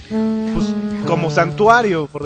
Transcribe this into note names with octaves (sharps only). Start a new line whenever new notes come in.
A3
G#3
D3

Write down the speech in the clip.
pues como santuario, por